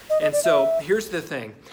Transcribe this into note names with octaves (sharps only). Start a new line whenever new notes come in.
D#5
D#5
D5
E5